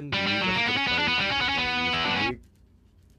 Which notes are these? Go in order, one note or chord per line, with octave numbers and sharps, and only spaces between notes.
G3
G3
F#3
A#3
B3
C#4
B3
D4
B3
G3
C#4
B3
C#4
B3
E4
D4
C#4